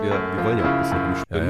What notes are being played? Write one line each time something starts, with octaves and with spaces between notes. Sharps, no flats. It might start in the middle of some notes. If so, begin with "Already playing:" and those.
Already playing: A3
F#2
F3 F4
E4
C#3 F4
F#2